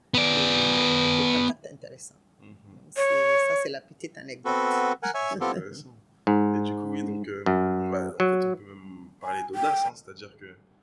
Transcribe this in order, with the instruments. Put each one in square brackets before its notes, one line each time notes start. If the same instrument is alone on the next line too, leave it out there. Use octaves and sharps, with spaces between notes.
[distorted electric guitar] B3 D5
[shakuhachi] C#5
[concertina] B3 C4 F#4 A4 B4
A#4 F#5 G#5
C#5 E5 G#5
B3 C4 F4 G4 A4
[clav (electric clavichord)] G#2
F#2
F#3
[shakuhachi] G#5
G5